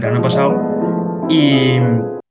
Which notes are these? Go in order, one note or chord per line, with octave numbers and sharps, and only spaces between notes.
G#3
F3
G#3
B3
A3
G#3
F3 A3
C4 E4
D4 F4
E4 G#4
F4 A4
G#4 B4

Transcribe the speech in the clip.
verano pasado. Y,